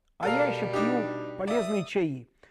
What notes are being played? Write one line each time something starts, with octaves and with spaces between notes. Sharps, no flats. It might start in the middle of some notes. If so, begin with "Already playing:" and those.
B2 G3 A4 A#4 F5
D4 D#4 G4
D5 E5 D#6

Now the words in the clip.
А я еще пью полезные чаи.